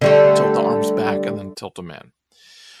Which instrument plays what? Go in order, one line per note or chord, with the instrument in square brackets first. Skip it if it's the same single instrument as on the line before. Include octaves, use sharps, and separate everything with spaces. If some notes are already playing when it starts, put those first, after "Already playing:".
[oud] D3 G3 A3